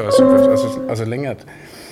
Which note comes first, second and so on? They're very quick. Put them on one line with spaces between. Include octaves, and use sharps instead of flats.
C#5 C5 C4